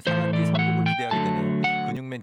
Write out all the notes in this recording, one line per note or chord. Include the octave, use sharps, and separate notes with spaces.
A2 E3 A3 C5
D5
E5
F#5
G5
D3 F#3 A3 A5
F#5